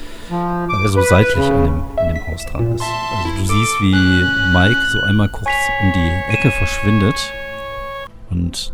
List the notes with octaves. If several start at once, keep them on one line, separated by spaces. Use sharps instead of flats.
F3
D6
B4
C#3
E5
B6
E7
A#2
E5 A5 C6
E4
A4 D6
C#4 F#6
C#5 G#5 B6 F7
D#7 E7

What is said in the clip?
weil er so seitlich an dem, an dem Haus dran ist. Also du siehst, wie Mike so einmal kurz um die Ecke verschwindet und